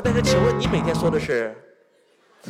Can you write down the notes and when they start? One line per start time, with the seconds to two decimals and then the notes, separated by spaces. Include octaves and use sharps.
0.05 C#2 G2
0.27 C#3 F#3 C5
0.64 A1 D#2